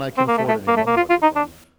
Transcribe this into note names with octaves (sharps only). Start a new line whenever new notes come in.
C4
A#3
A3
A3
A#3
A3
A#3
F4
F4
D#4
D4